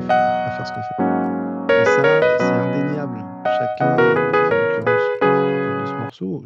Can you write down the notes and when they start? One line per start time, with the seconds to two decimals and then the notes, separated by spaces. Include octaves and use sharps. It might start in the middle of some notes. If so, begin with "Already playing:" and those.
Already playing: E2 B2 F#3
0.09 D#5 F#5
0.98 G#2 F#3 A#3 C#4
1.69 A#4 C#5
1.86 G#4 B4
2.04 A#4 C#5
2.22 B4 D#5
2.39 B2 F#3 C#4 B4 D#5
3.45 D#5 F#5
3.80 C#3 E3 B3 D#5 F#5
3.98 F#4 A#4
4.16 G#4 B4
4.33 G#4 B4
4.51 A#4 C#5
4.86 G#4 B4
5.21 C#3 F#3 C#4 G#4 B4